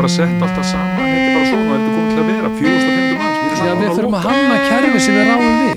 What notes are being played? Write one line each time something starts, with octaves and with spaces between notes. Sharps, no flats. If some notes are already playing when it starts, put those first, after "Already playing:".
Already playing: F3
F#3
C4
A3
C4
D#4
C#4
C4
D#4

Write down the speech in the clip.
bara sett alltaf sama, þetta er bara svona og þetta er komið til að vera 4500 manns. Við Já, við þurfum að hanna kerfi sem við ráðum við.